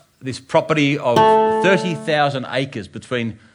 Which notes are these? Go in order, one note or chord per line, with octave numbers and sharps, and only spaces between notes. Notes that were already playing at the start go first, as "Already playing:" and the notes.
A3